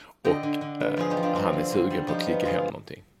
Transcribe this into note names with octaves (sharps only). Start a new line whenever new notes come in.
D3 D#5 G5
D3
D3
B3
F3 F4 G#4
D#4 G4
F3
D4 F4
C4 D4 F4
D3
D3
G3
F3 D#4 G4
B3
D3 F4 G#4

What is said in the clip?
och eh, han är sugen på att klicka hem någonting.